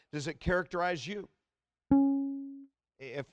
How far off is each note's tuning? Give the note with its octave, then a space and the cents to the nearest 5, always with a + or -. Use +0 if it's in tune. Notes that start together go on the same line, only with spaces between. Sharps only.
C#4 -10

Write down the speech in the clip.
does it characterize you? If